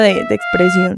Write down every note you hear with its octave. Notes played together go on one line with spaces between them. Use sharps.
E5
F5